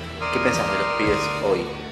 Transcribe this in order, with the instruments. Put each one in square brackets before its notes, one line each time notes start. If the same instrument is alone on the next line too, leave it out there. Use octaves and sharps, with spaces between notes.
[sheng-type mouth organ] A#4 D5 C6 D#6 F6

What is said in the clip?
¿Qué pensás de los pibes hoy?